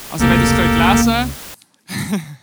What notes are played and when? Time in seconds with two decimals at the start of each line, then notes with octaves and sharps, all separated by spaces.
0.19 F1 C#2 A#3 G4 A4 A#4